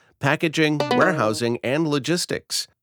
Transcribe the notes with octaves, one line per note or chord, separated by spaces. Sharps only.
D4
B3
D#3